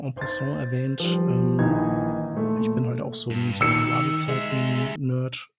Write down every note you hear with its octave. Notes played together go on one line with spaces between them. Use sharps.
C5 A6
F3 G3
A#1 D#3 E3 D#4 G#6
A#2 A3
G2
D#3 E6 C#7
G3 G#3 E5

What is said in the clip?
en passant erwähnt, ähm, ich bin halt auch so, so ein Ladezeiten-Nerd